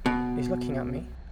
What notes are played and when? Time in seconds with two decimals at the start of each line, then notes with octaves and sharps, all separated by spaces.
0.06 B2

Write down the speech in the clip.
He's looking at me